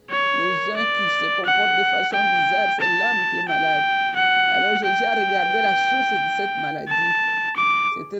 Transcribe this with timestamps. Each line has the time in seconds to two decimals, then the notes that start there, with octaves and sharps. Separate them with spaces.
0.10 C#5
0.77 D5
1.46 F#5
2.12 G5
2.81 A5
3.49 G5
4.16 F#5
4.85 G5
6.88 A5
7.57 D6